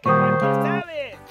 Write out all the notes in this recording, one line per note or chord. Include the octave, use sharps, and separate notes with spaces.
A#2 D#3 F#3 G3 C5 C#6 D#6
C#3 G#3 C#4 G4